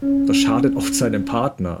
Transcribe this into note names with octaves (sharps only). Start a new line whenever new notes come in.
C#4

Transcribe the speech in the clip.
das schadet oft seinem Partner.